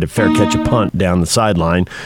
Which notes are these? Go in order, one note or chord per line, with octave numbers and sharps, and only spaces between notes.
A#3 D#4